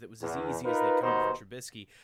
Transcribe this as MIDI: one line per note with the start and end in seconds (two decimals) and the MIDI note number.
0.22 0.58 40
0.65 1.02 63
0.65 1.02 65
0.65 1.02 70
0.65 1.02 71
1.03 1.32 39
1.03 1.32 47
1.03 1.32 59
1.03 1.32 63
1.03 1.32 72